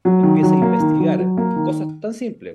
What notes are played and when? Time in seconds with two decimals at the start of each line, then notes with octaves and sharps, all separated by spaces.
0.05 F#3
0.23 D#3
0.43 F#3
0.62 A#3
0.80 D#3
0.99 F#3
1.19 F#3
1.37 A#3
1.56 D#3